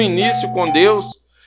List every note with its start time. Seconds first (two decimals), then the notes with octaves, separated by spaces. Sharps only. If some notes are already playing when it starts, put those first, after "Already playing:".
Already playing: B2 A3
0.21 F#5
0.67 G5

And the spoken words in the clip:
início com Deus,